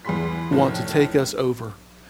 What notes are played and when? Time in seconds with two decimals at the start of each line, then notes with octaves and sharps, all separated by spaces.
0.05 E2 B3 G#4 B5 C6 B6
0.51 F1 A2 D#3 F3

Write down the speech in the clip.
want to take us over.